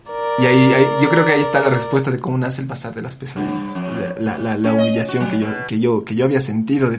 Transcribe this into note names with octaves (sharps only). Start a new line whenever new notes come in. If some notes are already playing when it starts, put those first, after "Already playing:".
A#4 D5
G2
F2
B2
C#4
D#5
F#4
F#3
B2